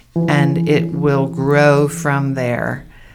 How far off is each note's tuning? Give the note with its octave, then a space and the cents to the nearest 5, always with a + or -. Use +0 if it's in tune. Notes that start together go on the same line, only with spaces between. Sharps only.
E3 +25